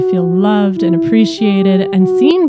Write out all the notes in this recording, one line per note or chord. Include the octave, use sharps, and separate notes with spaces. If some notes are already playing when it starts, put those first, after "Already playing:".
Already playing: F#4
E4
G4
F#4